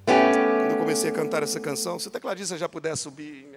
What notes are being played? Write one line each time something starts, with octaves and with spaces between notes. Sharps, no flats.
A3 B3 C#4 G4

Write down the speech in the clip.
Quando eu comecei a cantar essa canção, se o tecladista já puder subir e me